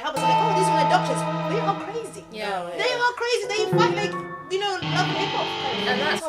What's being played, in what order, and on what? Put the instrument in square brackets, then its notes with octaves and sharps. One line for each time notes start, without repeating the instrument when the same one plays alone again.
[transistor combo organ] E3 D#4 [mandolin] A4
[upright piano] B4
F#4
F3
F4
A6
C#6
[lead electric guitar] D3 D#3
G4 A4
G3 G#4
G#3 F#4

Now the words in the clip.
help us. I'm like, oh, these women are doctors. They are crazy. Yeah. No, They are crazy. They fight like you know, love and hip hop kind of. Thing. And that's why.